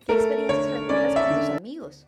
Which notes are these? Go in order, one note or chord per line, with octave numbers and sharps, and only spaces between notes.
A3 A#4
D3 C#5
C#4 D5
E5
D3